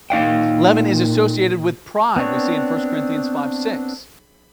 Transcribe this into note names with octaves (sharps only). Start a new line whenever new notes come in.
A#2 D#4 F5 G5
B3 C4 D4 C#5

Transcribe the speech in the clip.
Leaven is associated with pride, we see in 1 Corinthians 5 6.